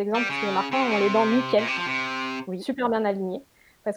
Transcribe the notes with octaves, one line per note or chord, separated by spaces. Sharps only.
G3
C#3
C#3
C3
C#3
C3
A#2
C3
F3
C3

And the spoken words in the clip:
exemple parce que c'est marquant, ont les dents nickel, oui. super bien alignées, parce